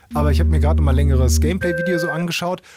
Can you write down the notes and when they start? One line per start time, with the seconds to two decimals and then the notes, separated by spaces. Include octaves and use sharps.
0.13 D#2
1.62 C5